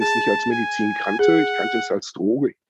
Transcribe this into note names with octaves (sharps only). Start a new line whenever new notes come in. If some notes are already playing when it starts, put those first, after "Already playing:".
Already playing: G#4 A5
G#5
G#4 F#5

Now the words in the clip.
es nicht als Medizin kannte. Ich kannte es als Droge.